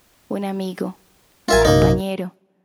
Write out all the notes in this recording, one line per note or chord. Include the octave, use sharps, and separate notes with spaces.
A1 F4 A#4 E5 G#5 A6
A#1 F#2 C3 A#3 D#4